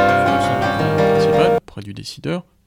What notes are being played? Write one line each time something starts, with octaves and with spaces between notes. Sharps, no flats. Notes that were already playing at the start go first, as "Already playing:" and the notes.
Already playing: G2 G3 C4 F4
C3
G3 C#4 G4
C3
G3 C#4 G4
D#3
G3 A#3
D#3
G3 A#3